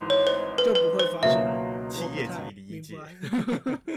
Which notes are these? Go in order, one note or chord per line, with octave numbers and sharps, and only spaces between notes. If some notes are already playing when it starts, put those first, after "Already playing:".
Already playing: G#1 G#2 E3
C#5
C5
B4
B4
C5
C#2 B2 F#3 A#3 E5